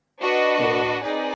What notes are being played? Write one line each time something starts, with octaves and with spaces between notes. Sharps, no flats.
D4 F#4 B4 D#5
C4 D#4 G#4 B4 D5